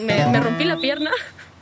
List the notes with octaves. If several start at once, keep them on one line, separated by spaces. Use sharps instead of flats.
F3
D3
B2
C#3
E3